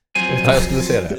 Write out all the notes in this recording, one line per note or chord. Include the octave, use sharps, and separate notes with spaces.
F2 F#3 C5 G#5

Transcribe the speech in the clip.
utan, Ja, jag skulle se det.